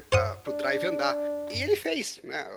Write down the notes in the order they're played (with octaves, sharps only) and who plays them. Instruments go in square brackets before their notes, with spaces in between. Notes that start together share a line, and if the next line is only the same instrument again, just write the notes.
[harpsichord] C5 F#5 D#6
[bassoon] D4